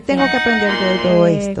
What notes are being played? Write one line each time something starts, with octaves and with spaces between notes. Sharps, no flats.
D#4 F#5
A#2 C6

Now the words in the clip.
tengo que aprender yo de todo esto?